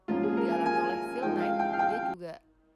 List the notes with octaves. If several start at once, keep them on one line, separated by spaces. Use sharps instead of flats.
G#2 F3 A#3 C#4 F4
G#4
A#4
G#5
G#5
G#2 F3 G#3 D#4 G5
F5
G5
F5
G5